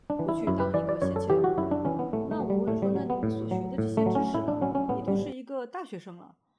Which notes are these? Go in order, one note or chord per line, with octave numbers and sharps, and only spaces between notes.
D4
E3
E4
F#2 E4
B4
E3 D5
D5
F#2 C#5
A4
E3 G4
F#4
F#2 E4
D4
E3 C#4
B3
A2 A3
A3
F#3
G3
A2 A3
G3
F#3
B3
A2
F#3
A2
A3
F#3
C#4
A2 E4
D4
F#3 C#4
C#4
A2 B3
G3